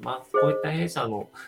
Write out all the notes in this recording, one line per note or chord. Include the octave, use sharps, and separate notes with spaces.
G#4 C5 D#5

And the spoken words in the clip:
まあ、こういった弊社の